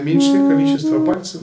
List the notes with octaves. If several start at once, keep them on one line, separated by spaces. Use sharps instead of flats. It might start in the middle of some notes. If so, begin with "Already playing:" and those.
C#4
D#4